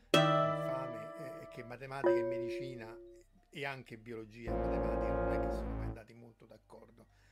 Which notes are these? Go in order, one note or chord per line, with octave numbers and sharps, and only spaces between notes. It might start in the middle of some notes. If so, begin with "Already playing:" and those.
D#3 E4 D5 E5
F4 C#5
A1 A#2 F3 C#4